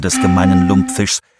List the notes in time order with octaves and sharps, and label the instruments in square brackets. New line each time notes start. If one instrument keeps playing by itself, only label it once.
[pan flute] C4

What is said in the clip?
des gemeinen Lumpfischs